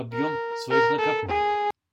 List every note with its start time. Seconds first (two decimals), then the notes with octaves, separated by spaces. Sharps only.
0.12 A#4
0.70 A#4
0.99 A4
1.27 G#4